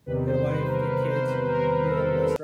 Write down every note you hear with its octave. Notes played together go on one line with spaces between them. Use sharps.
E2 C3 D#3 G3 B4
C5
B4
A#4
B4
C5
B4
A#4
B4
A4
A4